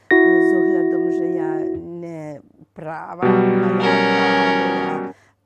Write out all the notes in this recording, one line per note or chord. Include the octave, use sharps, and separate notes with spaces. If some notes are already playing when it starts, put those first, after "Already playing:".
E4 F#4 A#6
B2 F#3 G3
C#4 A#4